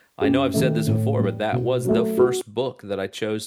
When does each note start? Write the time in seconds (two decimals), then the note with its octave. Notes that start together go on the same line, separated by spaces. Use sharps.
0.21 F#2 G4
0.54 D#3 A3
0.87 A2
1.20 G3
1.52 B2
1.85 F#3 A3
2.17 F#4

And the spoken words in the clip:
i know i've said this before but that was the first book that i chose